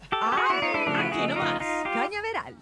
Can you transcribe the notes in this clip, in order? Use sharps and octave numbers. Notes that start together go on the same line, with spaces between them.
G4 A4
G4
F#4 G#4
E4 F#4
D#4 F4
D4 E4
C#3 F3 A3 D4
E4 F#4
F#4 G#4
D#4 F4
D#4 F4
F4 G4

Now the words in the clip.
¡Ay! Aquí nomás. Cañaveral.